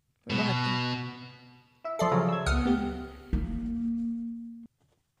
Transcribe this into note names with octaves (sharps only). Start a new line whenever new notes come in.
B2
E4 E5
F3 A4 D5 E5 C7
C#3 F#3
E6 G#6
C#2 F#5 D#6 F6
B3 G4
A#3